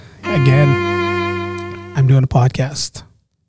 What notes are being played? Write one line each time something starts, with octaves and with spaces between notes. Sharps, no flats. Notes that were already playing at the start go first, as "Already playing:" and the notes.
G2 F4